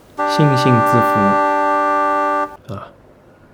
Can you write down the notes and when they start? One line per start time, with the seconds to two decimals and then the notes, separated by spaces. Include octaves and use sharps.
0.18 D4 G4